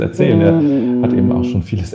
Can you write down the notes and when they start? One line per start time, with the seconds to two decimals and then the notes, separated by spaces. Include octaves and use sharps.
0.19 F#3
0.28 E3
0.60 D3
0.69 C#3
0.80 A2
0.85 B2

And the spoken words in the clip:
erzählen. Er hat eben auch schon vieles